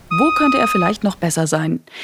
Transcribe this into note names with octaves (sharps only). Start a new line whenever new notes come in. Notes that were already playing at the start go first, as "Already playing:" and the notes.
D#6